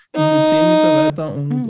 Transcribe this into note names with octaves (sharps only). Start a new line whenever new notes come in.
D#4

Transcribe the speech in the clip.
um die 10 Mitarbeiter und, mhm.